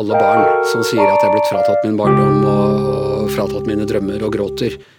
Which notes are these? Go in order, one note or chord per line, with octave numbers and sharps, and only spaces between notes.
A#4 D#5 F5 G5
F#4 A4 A#4 C#6
D5 A5 A#5 C#6 D7
D5 F5
C#2 G4